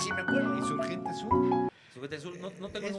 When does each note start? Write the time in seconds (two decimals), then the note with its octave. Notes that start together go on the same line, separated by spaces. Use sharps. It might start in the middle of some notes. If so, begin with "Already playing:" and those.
Already playing: F#2 C#6
0.11 F#6
0.28 B2 F#3 A3 C#4 F#6
0.46 D6
0.62 D6
0.79 E5
1.05 G#5
1.31 B2 F#3 C#4 B5
1.51 G#5